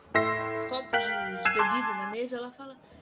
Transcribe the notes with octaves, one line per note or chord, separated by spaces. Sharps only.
A2 E4 C6 E6 A#6 C7
A#4 F5 G5 F#6 B6 F#7
E6 F#6 G#6 C7 D#7 E7
G#5 A5 C6 D6 E6 F#6